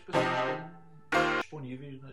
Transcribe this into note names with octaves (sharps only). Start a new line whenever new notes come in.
C#2 C3 F3 C4 D#4
D#2 D#3 A#3 F4 C5